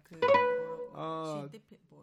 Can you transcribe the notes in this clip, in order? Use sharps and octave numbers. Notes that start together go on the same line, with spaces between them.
B4
C#5
B4